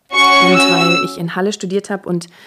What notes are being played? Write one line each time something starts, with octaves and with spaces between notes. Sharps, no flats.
C#4 F#4 C#6
E6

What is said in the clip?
Und weil ich in Halle studiert habe und